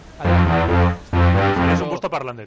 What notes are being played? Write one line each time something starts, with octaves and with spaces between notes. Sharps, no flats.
F2
E2
F2
F2
G2
F2